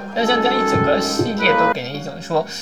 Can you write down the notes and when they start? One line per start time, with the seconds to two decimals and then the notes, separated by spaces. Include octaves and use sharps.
0.19 F#2 D#3 G#3 A4
1.38 A2 F#3 A#3 D#4 B4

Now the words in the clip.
但像这样一整个系列都给人一种说